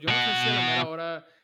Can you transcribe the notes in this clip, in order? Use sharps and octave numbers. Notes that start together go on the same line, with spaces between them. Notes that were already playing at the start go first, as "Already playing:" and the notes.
B2 F#5